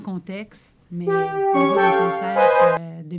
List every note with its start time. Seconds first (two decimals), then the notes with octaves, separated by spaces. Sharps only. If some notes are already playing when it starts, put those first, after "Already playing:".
1.06 G4
1.53 C#4 C#6
1.74 G4 A4 G5 C#6
1.88 F5
2.35 B4 C5 D#5 G#5